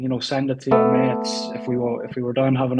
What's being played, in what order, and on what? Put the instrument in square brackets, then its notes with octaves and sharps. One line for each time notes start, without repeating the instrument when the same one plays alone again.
[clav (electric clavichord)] A3 B3 A4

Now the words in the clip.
You know, send it to your mates if we were if we were down having